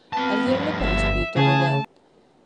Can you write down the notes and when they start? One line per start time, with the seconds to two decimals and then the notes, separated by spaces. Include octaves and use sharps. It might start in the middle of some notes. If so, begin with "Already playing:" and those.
0.13 B3 C4 B4 A5
0.47 G2 F3
0.81 G1 E5
1.37 C#3 A3 G#4 A5